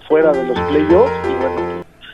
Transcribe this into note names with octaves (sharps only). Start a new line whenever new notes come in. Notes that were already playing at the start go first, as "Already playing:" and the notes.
G4
F3
G4
F2 A4
G4
F2 A4
A#4
F3 G4
A4
F3 A4